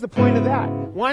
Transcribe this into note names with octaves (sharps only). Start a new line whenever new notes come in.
G#2 C#3 B3 E4 F#4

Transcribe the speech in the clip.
the point of that? Why